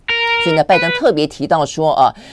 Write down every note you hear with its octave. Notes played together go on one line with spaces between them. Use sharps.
A#4
B4